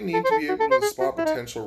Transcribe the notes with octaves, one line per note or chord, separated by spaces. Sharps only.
A4
C5
A4
F#4
A4
C5
G#4
F#4
E4
D#4